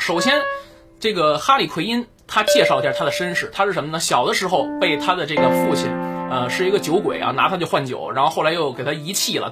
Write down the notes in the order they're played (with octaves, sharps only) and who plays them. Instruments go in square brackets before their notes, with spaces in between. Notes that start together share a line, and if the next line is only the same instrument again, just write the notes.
[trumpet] C#5
[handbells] D5
[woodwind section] D4
[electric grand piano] F3 C4 C5 D5 A5 C7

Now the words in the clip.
首先，这个哈利奎因他介绍一下他的身世，他是什么呢？小的时候被他的这个父亲。呃，是一个酒鬼啊，拿他就换酒，然后后来又给他遗弃了。